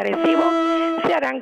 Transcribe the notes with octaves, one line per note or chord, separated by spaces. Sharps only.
E4 E5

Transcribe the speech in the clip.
Arecibo se harán